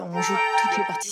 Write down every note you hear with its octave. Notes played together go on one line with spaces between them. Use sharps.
A4 G5 A#5 G6